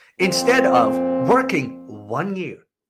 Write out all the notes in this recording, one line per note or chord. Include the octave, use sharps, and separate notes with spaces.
F2 A#2 C4